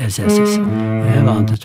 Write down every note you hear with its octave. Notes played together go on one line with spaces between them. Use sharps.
G#3
A2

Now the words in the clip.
SS'ers. Mm. want het